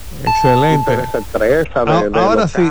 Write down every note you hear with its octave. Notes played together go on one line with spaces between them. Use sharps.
A5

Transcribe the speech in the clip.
Excelente. Se estresa de, ah, de ahora los sí.